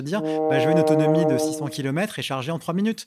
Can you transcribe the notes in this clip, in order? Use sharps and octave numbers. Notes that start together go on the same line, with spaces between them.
D#3